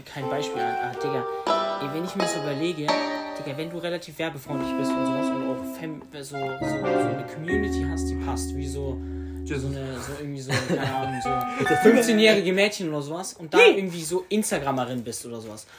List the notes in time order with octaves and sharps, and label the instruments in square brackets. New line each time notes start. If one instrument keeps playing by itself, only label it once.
[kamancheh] C4 A4
F#4 G5
G4 A#4
[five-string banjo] G3 B4 E5
G#4 D#5
D4 G4 C#5 D#5 A#5
[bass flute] C4 [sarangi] E4
[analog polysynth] F5
C#2 A2 D#4 B6
G3 D4 F#4 G4 C5 F5
A#2
[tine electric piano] D#2 C#4 F#4 A#6
[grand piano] G5
[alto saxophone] B3
[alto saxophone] F#5 [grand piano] A6
[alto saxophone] E3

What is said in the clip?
kein Beispiel ein, aber Digga, wenn ich mir so überlege, Digga, wenn du relativ werbefreundlich bist und sowas und auch Fam so, so, so eine Community hast, die passt, wie so. So, eine, so irgendwie so, keine Ahnung, so 15-jährige Mädchen oder sowas und da irgendwie so Instagramerin bist oder sowas.